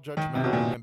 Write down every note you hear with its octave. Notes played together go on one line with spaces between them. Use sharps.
D#3
C3
B2
A#2